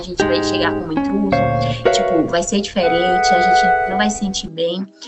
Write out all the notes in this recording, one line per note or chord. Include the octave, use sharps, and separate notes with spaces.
G#2 G#3 D#4 G4
C#4
D2 A#2 C5 C#5 F5
F#4 A#4 B4 C#5 E5 F5
G#4 A4 B4 E5 F#5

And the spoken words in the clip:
gente vai chegar como intruso, tipo, vai ser diferente, a gente não vai se sentir bem.